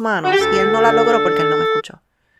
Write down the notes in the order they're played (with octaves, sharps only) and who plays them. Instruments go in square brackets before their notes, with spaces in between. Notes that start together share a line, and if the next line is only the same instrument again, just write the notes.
[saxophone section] F#4
G4
D2 A4
D2
D3
D3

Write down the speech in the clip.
manos y él no la logró porque él no me escuchó.